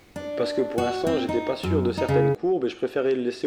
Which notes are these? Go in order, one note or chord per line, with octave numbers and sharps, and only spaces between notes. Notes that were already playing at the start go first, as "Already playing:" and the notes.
D4
F#4
C4
D#4
F#2
D#4
C#3